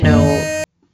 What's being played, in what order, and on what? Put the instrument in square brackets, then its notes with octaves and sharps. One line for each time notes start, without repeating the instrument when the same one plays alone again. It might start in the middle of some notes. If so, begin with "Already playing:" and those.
[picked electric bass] F#2 D#3 A#3 [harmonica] D#4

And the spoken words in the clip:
know,